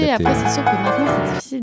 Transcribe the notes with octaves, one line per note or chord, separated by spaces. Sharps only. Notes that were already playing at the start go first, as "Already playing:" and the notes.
A1 A2 E3 A3 F#5 G#5
F#5 G#5
F#5 G#5
C5 D5
F1 D#2 D3 F#3 D5 E5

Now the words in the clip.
adapté, Après, ouais. c'est sûr que maintenant, c'est difficile